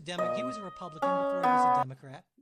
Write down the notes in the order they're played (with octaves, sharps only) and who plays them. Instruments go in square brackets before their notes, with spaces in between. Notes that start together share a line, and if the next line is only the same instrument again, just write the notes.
[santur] D#5
C#4
B3